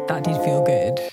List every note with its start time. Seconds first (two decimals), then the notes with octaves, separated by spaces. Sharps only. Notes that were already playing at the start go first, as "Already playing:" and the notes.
Already playing: D3 C4
0.09 F3
0.24 G#3
0.39 F3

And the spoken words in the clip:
that did feel good.